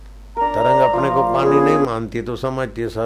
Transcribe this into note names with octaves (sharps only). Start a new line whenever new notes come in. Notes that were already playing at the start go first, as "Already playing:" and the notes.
D4 A#4 A#5
F3 F4
B3 C#4 G#4